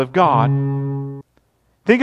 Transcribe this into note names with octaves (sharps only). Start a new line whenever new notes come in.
C#3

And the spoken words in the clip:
of God. Think